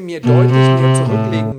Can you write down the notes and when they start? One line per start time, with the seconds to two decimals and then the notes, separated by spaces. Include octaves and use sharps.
0.24 B2
0.52 C3
0.81 C3
1.09 A2